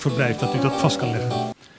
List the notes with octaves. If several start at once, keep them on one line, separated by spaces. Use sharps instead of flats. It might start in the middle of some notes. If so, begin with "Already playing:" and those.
E3 A3
D3
G3 B3 D4
F3 C#4
A#3 D4 G4
G2
D#3 F#3
B2
F#3 A3 D4 G4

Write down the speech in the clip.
verblijf, dat u dat vast kan leggen.